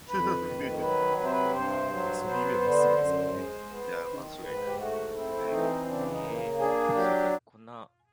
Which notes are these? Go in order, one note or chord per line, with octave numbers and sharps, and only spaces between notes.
F2 B4
D#3
F#3 B4
C3 B4
C5
B4
G2 C5
F#3
B3 C5
D3
F#2
G#3
B3
D#3
G#2 B4
G4
A3 F#4
C4 E4
E3 D#4
C#3 D4
D#4
A#3
D4 G#4
F#3 G4